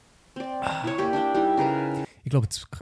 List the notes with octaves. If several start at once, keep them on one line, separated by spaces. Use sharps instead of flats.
C4 D5
E4 C#5
A#3 G4 D5
D4 E4 D5 G5
G3 D#4 E4
C#3 A#4 B4 A#5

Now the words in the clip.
Ah, ich glaube, das